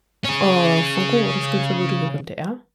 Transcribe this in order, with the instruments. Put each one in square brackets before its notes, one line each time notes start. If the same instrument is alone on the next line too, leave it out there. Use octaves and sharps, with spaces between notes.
[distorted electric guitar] C#4 G#4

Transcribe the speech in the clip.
Og for en god ordens skyld, så ved du ikke, hvem det er.